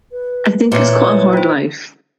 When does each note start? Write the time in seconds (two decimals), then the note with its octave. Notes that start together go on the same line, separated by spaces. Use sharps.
0.12 B4
0.72 A#2 E3 B4 C#5 C#7
1.33 F4 C5 G5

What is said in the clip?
I think it's quite a hard life.